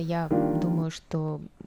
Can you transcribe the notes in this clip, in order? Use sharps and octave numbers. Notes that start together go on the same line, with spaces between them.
D#3 G3 A#3 D4 F4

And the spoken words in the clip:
Я думаю, что